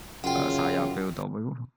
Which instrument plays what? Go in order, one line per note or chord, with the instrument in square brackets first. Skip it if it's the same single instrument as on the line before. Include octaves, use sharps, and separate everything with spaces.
[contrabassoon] F#2 [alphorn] C#3 [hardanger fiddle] F4 [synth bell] F#5 G5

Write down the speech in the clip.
e, sayape utawa iku.